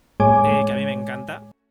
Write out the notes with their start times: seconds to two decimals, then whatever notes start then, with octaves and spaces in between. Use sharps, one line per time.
0.20 A2 G#3 C#5 G#5 D6